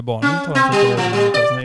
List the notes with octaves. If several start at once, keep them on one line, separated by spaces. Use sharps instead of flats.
C#4
C4
G3
F3
G3
D5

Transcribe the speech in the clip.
barnen ta de första vågorna än att ta sina